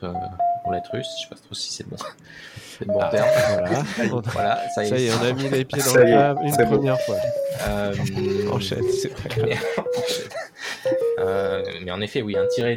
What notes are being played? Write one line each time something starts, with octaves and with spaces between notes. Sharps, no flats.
F#5
F5
F5
E5
D#5
D5
D#5
D5
D#5
F5
E5
F5
F#5
F5
D#5
D5
D#5
D5
C#5
F#4
G4
G#4
F#4
G4
A4
A#4
B4
C5
A#4
A#4
B4
B4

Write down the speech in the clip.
euh, roulette russe. Je sais pas trop si c'est le bon, c'est le bon Ah, terme. Voilà. On- Voilà, ça y Ça y est. on a mis les pieds dans le plat une c'est bon. première fois. Euh, Enchaîne, c'est pas grave. Euh, mais en effet, oui, un tiré